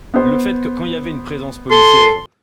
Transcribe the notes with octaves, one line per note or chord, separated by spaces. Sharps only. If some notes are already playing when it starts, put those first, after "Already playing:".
B3 C5
A4 C6